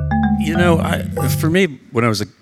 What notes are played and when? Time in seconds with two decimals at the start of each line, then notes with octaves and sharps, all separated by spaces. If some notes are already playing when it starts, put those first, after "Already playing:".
Already playing: D#2 D3
0.11 A3
0.23 G#3
0.55 F#2 D#3 F#3
1.17 G2 D3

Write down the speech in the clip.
You know, I, for me, when I was